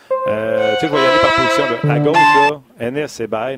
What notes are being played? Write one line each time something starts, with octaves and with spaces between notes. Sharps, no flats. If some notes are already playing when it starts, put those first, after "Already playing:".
C5
F#5
E4 C5
D3
A5 C6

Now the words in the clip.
Euh, tu sais, je vais y aller par position. Là. À gauche, là, Ennis, c'est bail.